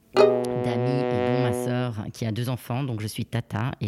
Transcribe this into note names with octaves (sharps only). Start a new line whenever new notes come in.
B2 G4 G#4 D#5